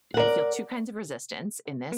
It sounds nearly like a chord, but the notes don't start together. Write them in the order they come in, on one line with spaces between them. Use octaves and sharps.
F#5 A#4 D5